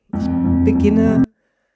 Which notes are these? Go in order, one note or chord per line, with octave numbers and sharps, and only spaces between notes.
F2
F2
F2
C3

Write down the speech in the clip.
Ich beginne